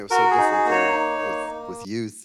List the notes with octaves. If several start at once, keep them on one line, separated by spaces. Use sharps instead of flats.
F#4 A#4
G#4
D#4
G#4
A#3
C#5
D#4
A#3
A#3